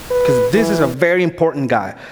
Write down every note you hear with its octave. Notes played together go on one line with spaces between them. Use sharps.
B4
E3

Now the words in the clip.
Because this is a very important guy.